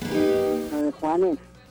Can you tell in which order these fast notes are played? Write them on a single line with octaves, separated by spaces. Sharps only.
B3 A#3 B4 G4 D#4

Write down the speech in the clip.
la de Juanes,